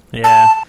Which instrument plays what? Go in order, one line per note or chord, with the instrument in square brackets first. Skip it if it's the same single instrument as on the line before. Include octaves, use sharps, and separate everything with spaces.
[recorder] A5